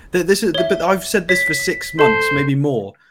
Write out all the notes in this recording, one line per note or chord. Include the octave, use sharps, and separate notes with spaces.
C#5 E5 G7
C#5 B6
A4 C5 A5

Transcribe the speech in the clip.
This is, but I've said this for six months, maybe more,